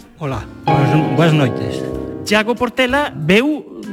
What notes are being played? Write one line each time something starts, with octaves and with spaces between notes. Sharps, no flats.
C2 D#3 F#5 G#5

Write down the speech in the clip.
Hola, buenas, buenas noites. Iago Portela veu